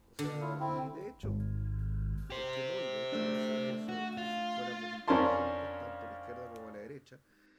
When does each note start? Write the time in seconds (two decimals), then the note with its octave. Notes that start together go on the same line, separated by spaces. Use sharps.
0.19 D3
0.41 E4 F4
0.60 C4 E4
1.23 G#1
2.30 G4 C5
3.12 A3 D4
3.89 F#4
4.17 F4
5.08 F2 C#4 D4 A#4 A5 C6